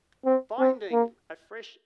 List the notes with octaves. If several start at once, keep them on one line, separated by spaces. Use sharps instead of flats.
C4
C4
A#3